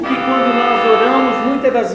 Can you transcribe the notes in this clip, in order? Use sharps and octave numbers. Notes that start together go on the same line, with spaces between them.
D3 E3 G4 A4 D#5 F5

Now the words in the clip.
que quando nós oramos, muitas das